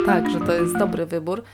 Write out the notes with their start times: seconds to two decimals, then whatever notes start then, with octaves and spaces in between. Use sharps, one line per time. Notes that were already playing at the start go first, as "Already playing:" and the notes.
Already playing: F4 G4
0.08 A3
0.25 D4
0.41 F3
0.58 F4
0.75 A3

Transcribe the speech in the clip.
tak, że to jest dobry wybór.